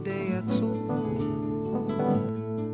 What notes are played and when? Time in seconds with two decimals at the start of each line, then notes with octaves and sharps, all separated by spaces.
0.20 F#3 A3
0.47 F#3 B3 C#4 B4
0.88 D3 E3 B3 D4
1.03 D#2 C3 G#4
1.73 G3 G#3 B3
1.99 D3 D#3 G3 A#3 B3 C#4